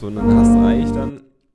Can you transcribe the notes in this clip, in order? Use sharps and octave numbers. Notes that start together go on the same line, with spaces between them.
G1 A#3